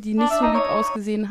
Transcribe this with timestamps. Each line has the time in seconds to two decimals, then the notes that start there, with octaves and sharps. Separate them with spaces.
0.19 D4
0.31 E5
0.43 D#4
0.55 C#5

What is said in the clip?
die nicht so lieb ausgesehen